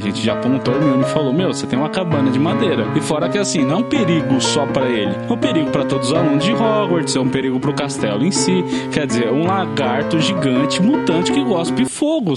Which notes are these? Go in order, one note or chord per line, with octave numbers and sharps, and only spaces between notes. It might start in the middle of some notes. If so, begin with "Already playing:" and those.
Already playing: A2
A3 D#5
C#3 C#5
C5
C#5
C#3 D#5
C#3
A3
A2
C#3 C#5
C#3
C3 D#5
C3 C#5
A#2 C#5
C5
A#2
A#4
A#2 C5
A#4
C5
A#2
C3 D#5
C5
C3
C#5
C#3 D#5
C#5
C#3
A#4
C3
C3
C#3
C#3
C3 A4
C3
A3
A2
A3 A#4
C5
C3 C#5
D#5
C3 C#5
C5
C3 A#4
A4
A4
C3 F#4
C3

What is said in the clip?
gente já apontou, Hermione falou, meu, você tem uma cabana de madeira. E fora que assim, não é um perigo só para ele, é um perigo para todos os alunos de Hogwarts, é um perigo pro castelo em si. Quer dizer, é um lagarto gigante, mutante que gospe fogo,